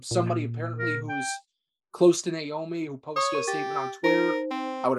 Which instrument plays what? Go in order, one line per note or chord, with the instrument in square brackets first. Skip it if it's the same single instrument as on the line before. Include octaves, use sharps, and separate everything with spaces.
[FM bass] A#2
[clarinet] A#4
G5
[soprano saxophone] C#5 [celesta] C#6 D#6
[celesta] A#4 C#6 D#7
[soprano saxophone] G4 [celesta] A6
[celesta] D#4 C5 [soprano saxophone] A#4
[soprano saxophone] C4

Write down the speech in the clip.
somebody apparently who's close to Naomi who posted a statement on Twitter. I would